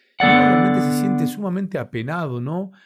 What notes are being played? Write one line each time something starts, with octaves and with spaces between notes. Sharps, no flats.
D3 B3 A4 D5 F#5